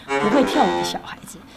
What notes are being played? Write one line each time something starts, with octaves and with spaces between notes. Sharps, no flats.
C#3
D3
E2
G2
F2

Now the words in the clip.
不会跳舞的小孩子，